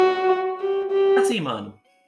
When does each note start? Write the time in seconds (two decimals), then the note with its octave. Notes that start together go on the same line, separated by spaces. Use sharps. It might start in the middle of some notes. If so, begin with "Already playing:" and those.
Already playing: F#4
0.61 G4
0.92 G4